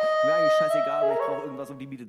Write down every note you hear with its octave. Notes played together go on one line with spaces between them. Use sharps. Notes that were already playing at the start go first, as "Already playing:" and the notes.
Already playing: D#5
E5
G#4
A#4
C#5